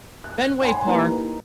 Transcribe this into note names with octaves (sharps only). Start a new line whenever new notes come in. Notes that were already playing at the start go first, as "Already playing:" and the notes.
F#6
C#5 F#5 G#5 B5 C6
A#3 D#4 E4 G4 B4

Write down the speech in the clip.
Fenway Park.